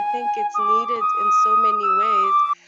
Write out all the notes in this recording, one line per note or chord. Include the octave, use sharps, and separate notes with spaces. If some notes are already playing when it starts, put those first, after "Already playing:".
Already playing: G#5
D#6
D6
D#6
E6
D#6
D6